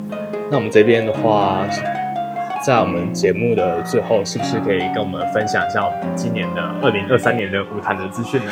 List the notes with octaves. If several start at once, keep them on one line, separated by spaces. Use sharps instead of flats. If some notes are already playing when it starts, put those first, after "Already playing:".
Already playing: G#2 D#3 G#3
D#5
G#4
A#4
C5
C#5
C#3 G#3 D#4 D#5
F5
F5
D#5
F5
F#5
F5
F5
F#5
G#5
A#2 F3 C4 D#4
F#5
C#3 F#3 C#4 F5
F#5
F5
F#5
F5
F5
G#2 F3 C4 C#5
C5
G#5
F#5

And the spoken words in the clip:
那我们这边的话，在我们节目的最后，是不是可以跟我们分享一下我们今年的二零二三年的舞台的资讯呢？